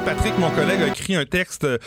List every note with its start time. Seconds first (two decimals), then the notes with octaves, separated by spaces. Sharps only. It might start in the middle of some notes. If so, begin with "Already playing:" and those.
Already playing: E2 B2 G3 F#4 F#5
0.08 E4 E5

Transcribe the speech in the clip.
Patrick, mon collègue, a écrit un texte